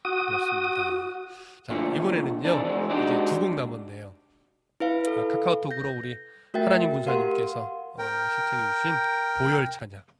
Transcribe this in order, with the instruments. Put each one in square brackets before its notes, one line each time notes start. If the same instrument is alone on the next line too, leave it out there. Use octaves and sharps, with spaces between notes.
[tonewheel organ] F#4 D#6
[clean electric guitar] A#2 D3 F3 A3
E3 C4 D4
E3 F#3 G#3
G#3 D4 D#4 F#4 G4
[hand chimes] E4 B4 F5
A4 B4
G6 A#6
A3 F#4 A#4 E5 G5 A6
G4 A#4 F5 F#5 C6
[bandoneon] A#4 G5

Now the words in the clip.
고맙습니다. 자, 이번에는요, 이제 두 곡 남았네요. 아, 카카오톡으로 우리 하나님 군사님께서 어, 신청해주신 보혈 찬양.